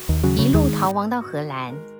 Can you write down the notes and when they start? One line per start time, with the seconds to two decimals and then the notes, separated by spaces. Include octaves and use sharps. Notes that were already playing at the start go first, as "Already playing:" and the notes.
0.09 D#2
0.24 C#3 F#3
0.39 C#3
0.54 D#2 D#3 G#3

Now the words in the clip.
一路逃亡到荷兰，